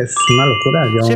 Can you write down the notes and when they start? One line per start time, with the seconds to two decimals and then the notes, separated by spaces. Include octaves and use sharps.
0.17 D6
0.20 F7
0.24 F#7
0.27 C7
0.31 D#7